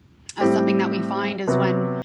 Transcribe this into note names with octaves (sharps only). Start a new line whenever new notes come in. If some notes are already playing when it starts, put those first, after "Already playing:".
A2 G3 C4 G4
C3 F#3 B3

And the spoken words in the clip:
Uh, something that we find is when